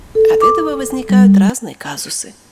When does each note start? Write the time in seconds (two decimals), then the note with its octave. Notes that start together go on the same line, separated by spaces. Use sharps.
0.15 A4
0.42 D6
1.09 G3